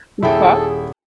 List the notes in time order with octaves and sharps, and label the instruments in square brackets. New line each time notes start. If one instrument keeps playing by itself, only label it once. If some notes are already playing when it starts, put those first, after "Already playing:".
[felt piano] D#1 G5 [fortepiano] E4 [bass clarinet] G#4 [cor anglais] A4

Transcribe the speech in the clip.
ou pas.